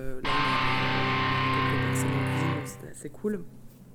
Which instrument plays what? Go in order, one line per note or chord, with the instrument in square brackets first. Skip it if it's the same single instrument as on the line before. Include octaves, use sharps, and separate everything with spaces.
[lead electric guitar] G2 C3